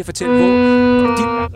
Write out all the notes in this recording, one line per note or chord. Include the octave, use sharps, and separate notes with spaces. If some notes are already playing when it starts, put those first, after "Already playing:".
B3
A#3